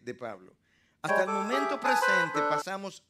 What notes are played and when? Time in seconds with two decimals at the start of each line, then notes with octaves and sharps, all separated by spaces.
1.08 G3 G#3 C#5 G5
1.27 A4 D6
1.52 G4 G#4 E5 D6
1.84 B4 G#5 A5 D#6
2.02 B4 C5 B5
2.34 D4 A4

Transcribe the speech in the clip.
de Pablo. Hasta el momento presente pasamos